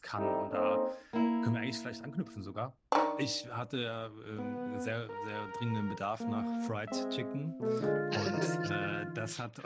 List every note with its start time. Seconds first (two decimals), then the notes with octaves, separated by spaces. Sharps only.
0.17 G3 C4 D#4 E4 G4 A4
0.49 A#3 C4 C#4 D#4 A4 C5
1.13 A#3 E4
2.92 D#3 D4
4.38 B3
5.09 A#4
6.20 A#3
6.87 G#3 C4 E5
7.60 B2 A3 A4
7.80 D3 G#3 F4
8.34 D3 E3 D#4